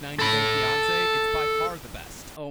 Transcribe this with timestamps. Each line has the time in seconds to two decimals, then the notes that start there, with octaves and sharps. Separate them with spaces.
0.19 A4 B5